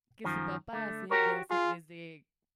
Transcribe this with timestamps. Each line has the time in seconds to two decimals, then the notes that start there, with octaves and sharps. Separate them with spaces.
0.24 F#2 D#3 F3
0.73 D3 A3
1.11 F#4 G4 A#4 C#5
1.51 F4 G#4